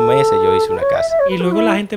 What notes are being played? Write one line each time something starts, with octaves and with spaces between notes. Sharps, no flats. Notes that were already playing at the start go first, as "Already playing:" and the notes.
Already playing: A4
A4
B4
C#5
E5
E5
C#5
B4
F#4
E4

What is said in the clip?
meses yo hice una casa. Y luego la gente